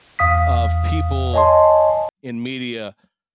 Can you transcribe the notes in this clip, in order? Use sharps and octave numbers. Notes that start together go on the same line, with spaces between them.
E2 F5 D#6 B6
C#5 D#5 G#5 A5 C6